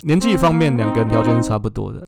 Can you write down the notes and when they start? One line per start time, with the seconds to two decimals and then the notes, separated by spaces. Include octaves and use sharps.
0.21 C4
0.50 A#3
0.79 C4 D#4
1.08 C4 D#4